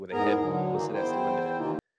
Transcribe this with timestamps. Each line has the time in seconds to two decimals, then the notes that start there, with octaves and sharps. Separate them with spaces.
0.12 E2 G#2 B3 G#4 A#4 A#5
0.42 D3 F#3
0.72 D#3 E3 A#3 D#4
0.94 E2 E4 C5 G5
1.58 C3 D#3 E3 A#3 D#4 F4